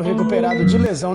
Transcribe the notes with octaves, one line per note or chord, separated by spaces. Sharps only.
A3
B4
A#3
B6
F#2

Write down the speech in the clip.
recuperado de lesão